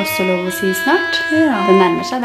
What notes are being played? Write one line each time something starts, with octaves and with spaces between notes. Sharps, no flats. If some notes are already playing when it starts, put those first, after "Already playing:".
Already playing: D#4
E4
F4